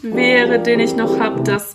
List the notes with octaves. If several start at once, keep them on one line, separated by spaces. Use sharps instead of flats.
F3 A#3 D4 G4
F3 A#3 D4 G4
E3 G3 C4 G4 A#4
E3 G3 C4 G4 A#4
C3 E3 A3